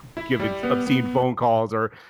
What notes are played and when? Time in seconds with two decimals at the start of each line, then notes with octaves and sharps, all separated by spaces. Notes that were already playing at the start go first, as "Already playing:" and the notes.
0.17 E4
0.40 G3
0.63 B3
0.86 B3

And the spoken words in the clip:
give obscene phone calls or